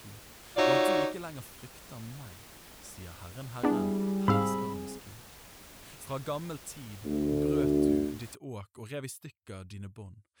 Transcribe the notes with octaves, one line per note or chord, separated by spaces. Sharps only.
D#4 F4 F#4 C#5 D5 E5
G3 B3 D4 E4 G#4
G#2 C4 G#4 F5 B5 E6
D2